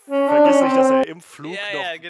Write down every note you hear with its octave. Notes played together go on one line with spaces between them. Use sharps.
C#4
D4
C#4
C4
C4